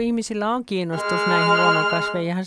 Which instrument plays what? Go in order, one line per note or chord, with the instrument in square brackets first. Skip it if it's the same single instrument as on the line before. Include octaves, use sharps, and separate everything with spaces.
[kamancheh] G#3 F6